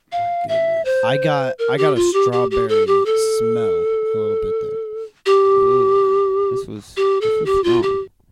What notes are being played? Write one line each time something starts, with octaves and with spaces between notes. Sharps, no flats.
F5
E5
C5
A#4
G4
F4
G4
G4
G4
A4
G4
A4
G4
G4
A4
G4
F4
G4